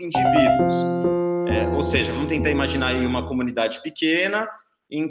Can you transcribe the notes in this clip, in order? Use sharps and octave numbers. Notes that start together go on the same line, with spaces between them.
C3 F#5
F5
E5
F5
F3
F3
E2
E2
E2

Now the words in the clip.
indivíduos. É, ou seja, vamos tentar imaginar aí uma comunidade pequena em